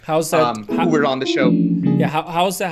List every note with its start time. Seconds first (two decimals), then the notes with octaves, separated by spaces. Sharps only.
0.69 A3 B3 E4 G#4
1.25 E4 F4
1.40 E3 F3 A3 C#4 D4
1.83 C#3 F3 G3 A#3 D4 G#4